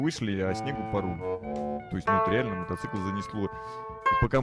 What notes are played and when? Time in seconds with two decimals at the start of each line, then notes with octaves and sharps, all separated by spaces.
0.43 A2
1.15 F#2
1.37 D2
2.07 A3
4.06 C5